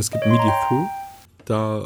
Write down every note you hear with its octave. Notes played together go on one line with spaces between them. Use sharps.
D#5
C#5
C6
A#5
G5